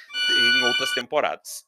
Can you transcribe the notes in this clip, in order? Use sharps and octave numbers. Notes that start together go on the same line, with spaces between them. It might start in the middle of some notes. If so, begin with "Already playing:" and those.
D6 F#6